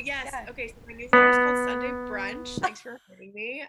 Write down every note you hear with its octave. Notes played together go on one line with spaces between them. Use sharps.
B3